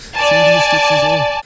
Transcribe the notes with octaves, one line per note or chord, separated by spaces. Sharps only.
D5 G#5 A5